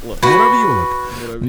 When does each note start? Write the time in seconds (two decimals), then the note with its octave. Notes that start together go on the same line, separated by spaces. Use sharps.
0.23 F#4 B4